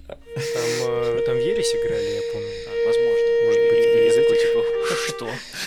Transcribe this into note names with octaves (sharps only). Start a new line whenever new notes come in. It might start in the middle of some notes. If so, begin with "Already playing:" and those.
A#4
A#4
G4